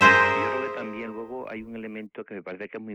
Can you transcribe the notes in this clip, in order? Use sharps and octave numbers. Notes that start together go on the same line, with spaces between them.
G#4 A#4 C5 E5